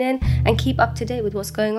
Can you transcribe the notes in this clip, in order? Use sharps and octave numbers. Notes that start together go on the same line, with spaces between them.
D#2 B2